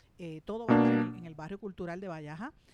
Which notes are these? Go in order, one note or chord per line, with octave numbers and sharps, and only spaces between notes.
B2 A#3 D4